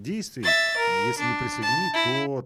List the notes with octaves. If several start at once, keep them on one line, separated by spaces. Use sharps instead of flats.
E5 A6
A#4
D4
A5
E4